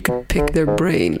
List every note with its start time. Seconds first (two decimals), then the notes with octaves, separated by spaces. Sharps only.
0.08 B2
0.38 D3
0.67 G#2